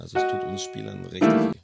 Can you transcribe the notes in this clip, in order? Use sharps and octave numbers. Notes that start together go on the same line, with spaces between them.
F#4 D#5 F#5
D#3 E3 G3 A3 A#3 E4